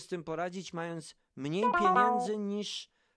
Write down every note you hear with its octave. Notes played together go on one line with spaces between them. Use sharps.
B4
F4
F#4
B3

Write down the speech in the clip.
z tym poradzić, mając mniej pieniędzy niż